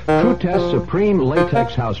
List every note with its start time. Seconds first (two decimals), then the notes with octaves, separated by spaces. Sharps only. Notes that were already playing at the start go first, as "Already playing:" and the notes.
0.08 D#3
0.21 F3
0.53 G3
0.57 F3
1.36 F3
1.55 A#3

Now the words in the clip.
True Test Supreme Latex House